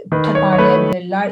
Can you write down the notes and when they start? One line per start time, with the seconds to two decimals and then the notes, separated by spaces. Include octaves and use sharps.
0.12 D#3 B4
0.35 C#5
0.53 C#5
0.58 A3 B4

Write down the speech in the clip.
toparlayabilirler.